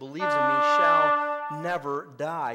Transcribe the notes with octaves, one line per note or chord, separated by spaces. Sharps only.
D4